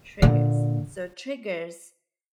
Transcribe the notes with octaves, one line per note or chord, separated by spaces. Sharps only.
A#2 D3